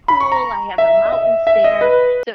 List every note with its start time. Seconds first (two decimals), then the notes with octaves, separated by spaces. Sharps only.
0.08 B5
0.20 C#6
0.32 A#5
0.78 E5
1.05 D#5
1.13 E5
1.47 E5
1.64 D#5
1.81 B4